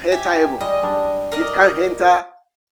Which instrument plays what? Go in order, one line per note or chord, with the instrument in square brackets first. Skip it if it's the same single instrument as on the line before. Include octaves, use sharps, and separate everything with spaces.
[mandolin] G4 E5 G#5
[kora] G3 G#3 [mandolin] D#5
[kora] G3 D4
[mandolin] A#4 D5 D#5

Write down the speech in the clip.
enter heaven. It can't enter